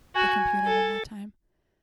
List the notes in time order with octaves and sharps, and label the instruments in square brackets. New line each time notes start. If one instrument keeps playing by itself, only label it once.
[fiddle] F#4 [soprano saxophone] G#5
[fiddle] A4